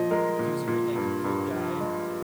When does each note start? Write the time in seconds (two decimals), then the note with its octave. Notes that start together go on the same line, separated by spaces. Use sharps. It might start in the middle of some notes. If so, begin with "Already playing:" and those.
Already playing: A#2 F3 D#5
0.11 G#3 A#4
0.39 A#2
0.68 A#2
0.95 G2
1.24 G2
1.52 F3
1.80 G#3